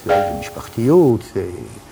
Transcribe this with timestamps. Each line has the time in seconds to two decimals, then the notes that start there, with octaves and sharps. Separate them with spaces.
0.09 G#4 D5 F5 G5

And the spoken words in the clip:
זה, זה משפחתיות, זה,